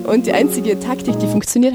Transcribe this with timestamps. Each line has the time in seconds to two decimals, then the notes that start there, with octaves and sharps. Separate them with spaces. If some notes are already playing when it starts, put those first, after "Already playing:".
Already playing: F#3 A#3 F4
0.28 F#3 C#4 G#4
1.08 A#2 G#3 D#4 G#4